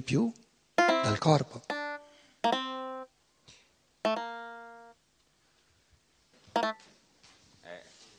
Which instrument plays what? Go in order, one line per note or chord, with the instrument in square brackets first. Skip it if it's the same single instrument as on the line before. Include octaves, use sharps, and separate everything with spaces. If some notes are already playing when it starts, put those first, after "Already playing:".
[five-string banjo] F4
C4 E4
D4
A#3
C4
A3
A#3
A#3
A3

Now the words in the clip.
più dal corpo. Eh,